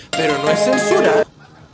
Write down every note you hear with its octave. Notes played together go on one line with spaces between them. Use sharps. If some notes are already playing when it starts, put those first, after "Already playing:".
F5
C6
G#3
G#4
A3
D#4